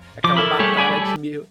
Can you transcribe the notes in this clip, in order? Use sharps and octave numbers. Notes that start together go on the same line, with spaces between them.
F3 D6
E4 A4 A#4 B5
G3 A3 G4 G#4 C#5
G#4 D5 G#5 B5
G3 A4